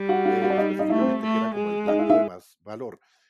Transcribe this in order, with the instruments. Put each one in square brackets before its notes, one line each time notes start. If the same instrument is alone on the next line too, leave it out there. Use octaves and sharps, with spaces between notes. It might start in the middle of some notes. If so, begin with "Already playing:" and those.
Already playing: [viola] G3
[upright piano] F#4 F#5
F#4 F#5
F#4 F#5
D5
D#4 D#5
D#4 D#5
[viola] A3 [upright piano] E4 E5
[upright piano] C4 C5
[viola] A3
G#3
[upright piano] D#4 D#5
E4 E5
E4 E5